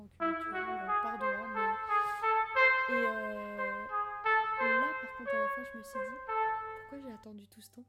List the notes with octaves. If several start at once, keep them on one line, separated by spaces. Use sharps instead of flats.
E4
F#4
G#4
C5
A4
G#4
A4
C5
C5
C5
G#4
A4
C5
C#5
C5
A4